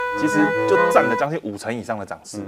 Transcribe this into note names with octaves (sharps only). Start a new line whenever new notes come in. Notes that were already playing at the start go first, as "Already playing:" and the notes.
Already playing: B4
G#2
E3 G#3
A2
F3 G#3
A2